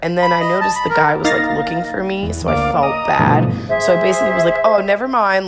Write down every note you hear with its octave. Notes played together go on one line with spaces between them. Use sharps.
B5
D#5
A5
B5
A#4
A#3 D#4 F5 A6 A#6
E2
D2 A#3 D5 F5 D6
D#5 A#5 D#6
G2 B2 D3 E3 F3 A3
G#4 C5 E5